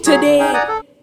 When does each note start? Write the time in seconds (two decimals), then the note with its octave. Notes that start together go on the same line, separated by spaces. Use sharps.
0.06 F#3 G#4 C#5
0.26 D3
0.39 C#4 D#4 G#4 G5
0.54 D5 F#5 G#5 A#5 D#6
0.68 A4